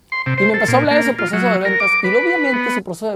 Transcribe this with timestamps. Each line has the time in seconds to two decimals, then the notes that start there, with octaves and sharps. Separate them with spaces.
0.12 C6
0.26 C3
0.38 C5
0.54 A4
0.68 A#2
0.91 A#3
1.19 F4
1.33 F#3
1.65 A#4
1.80 D6
2.04 B4
2.53 B3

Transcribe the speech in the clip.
Y me empezó a hablar de su proceso de ventas y obviamente su proceso de